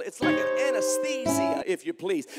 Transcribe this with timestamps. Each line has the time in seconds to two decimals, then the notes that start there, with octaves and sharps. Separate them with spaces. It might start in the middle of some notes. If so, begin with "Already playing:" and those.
0.22 D#4 G4 C5 C#5 C#6
1.26 C#4 E4